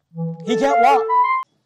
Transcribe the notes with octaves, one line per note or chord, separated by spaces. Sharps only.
E3
A4
F5
A4
B5
C6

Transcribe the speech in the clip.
He can't walk.